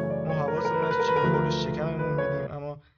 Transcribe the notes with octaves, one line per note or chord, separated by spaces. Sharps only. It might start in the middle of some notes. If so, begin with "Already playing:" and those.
Already playing: F#2 C#3 E3 A3 C#5
D5
C#5
A#4
B4
A#4
B4
A#4
B4
A#4
B4
A#4
D2 D3 F3 A3 B4
A#4
B4
C#5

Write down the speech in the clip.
ما حواسمون از چی به خورده شکممون میدیم اما